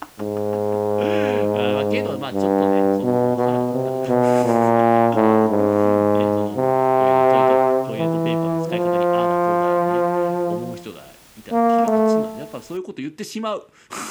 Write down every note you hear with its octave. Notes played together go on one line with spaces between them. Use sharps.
G#2
G2
B2
B2
C3
B2
A#2
A2
G#2
C3
E3
F3
A#3
A3